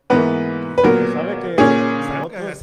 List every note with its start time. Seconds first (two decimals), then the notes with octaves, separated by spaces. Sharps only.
0.10 G#2 E3 A#3 B3 B4
0.78 B4
0.84 A#2 F#3 B3 A#4
1.58 A#2 A#3 C#4 G#4